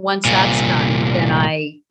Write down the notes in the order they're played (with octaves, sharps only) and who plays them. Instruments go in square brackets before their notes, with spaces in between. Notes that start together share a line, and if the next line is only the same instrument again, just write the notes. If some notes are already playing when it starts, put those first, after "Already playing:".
[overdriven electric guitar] C2 A#2